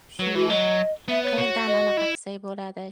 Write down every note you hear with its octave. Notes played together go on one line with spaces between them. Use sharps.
F#3 B4
E3 F#4
F#3 D#5
B3 E5
C#5
F#4
D#5
E4